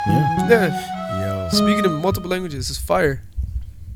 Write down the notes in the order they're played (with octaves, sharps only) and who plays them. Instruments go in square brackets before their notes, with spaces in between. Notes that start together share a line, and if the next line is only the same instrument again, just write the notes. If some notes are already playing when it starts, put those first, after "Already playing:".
Already playing: [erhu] G#5
[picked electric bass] E3
[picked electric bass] F#3 [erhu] F#5
[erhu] E5
[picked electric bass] G#3 [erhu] D#5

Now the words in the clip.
superhero. Yeah. Yeah, Yo. speaking in multiple languages is fire.